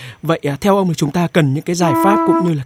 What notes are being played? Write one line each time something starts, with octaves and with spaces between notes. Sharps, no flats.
E4